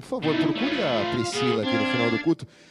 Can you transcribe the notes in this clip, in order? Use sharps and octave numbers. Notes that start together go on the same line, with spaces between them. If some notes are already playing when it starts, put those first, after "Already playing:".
B2 A3 D#4 E4
A3 F4 B4 C#5
F4 F5
A#2 B3 G#4
C4 D4 F5 G#6